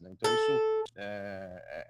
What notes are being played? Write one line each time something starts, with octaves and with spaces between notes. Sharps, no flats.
A4